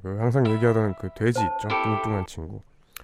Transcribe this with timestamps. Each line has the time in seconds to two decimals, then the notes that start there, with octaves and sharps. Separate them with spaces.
0.45 E5 B5
1.36 C5 A5
1.70 E4 G4 A4